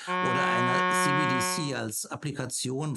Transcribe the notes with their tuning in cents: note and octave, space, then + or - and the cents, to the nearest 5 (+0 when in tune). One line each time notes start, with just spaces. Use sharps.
F#3 -25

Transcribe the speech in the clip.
oder einer CBDC als Applikation